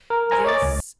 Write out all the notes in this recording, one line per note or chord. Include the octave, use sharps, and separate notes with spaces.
A#4
A#4 C5 G#5 A#5
C#5 D#5 D6 A6
C#2